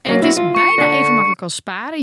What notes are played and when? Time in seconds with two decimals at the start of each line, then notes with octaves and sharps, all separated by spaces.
0.06 B1 F#3 A#3
0.22 E4 F#4
0.37 F4
0.55 C#6 C#7
0.78 D3 D4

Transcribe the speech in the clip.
En het is bijna even makkelijk als sparen.